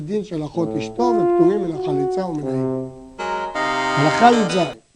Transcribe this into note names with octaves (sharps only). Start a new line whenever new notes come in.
A2
F4
F#4
C3
F#3 G#3 A#4
C3 D#4 D#5 F5
D3
B3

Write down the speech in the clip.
דין של אחות אשתו ופטורים מן החליצה ומן העיבור. הלכה י"ז